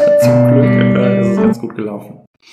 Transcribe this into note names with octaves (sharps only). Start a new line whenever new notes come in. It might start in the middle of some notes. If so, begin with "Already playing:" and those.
Already playing: D4
B2
G3
G3
A3